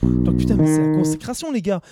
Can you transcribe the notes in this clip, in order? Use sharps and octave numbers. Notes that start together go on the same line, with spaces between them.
B1
D#3